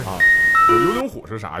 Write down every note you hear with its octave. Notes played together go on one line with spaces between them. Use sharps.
A#6
E6
F4